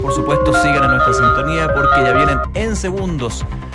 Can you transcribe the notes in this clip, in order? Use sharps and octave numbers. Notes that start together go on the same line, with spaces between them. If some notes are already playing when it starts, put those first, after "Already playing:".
Already playing: G4
C#5 C#6
D#4
C5 C6
D#4
F5 F6
C#5 D#6
F6
D#5 D#6
G4
F6
D#5 D#6
C#5
C#5
F6
D#6
F5 F6
G4
D#5 D#6